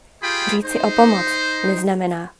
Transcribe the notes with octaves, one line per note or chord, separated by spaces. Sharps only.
F4 G4 G#4 G5 B5
D#4 C5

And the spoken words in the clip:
Říci o pomoc neznamená